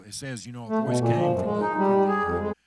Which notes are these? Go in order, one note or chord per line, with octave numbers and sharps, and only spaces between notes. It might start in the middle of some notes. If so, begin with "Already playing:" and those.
A3
B2
A#2
F3
F#2
G#3
D#4
G3
G#4
F2
G#3